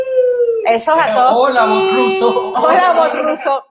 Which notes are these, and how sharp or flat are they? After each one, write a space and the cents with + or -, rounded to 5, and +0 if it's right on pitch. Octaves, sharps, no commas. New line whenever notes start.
G4 -45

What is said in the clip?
Esos a todos. Hola, bot ruso. Hola, bot ruso.